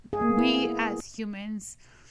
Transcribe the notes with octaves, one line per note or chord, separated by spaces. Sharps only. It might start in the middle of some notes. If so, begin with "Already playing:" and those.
G#4
A#3
B3
E4